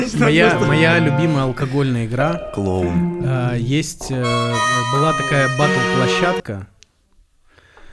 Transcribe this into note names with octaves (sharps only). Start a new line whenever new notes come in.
D2
A#2 F3
D#5
F3
E5 C#6
D#5 B5
D#5
F#3 F#4 A#4